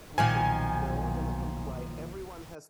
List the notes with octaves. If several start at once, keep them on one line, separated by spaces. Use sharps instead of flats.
B1 A#2 D#3 F3 G#5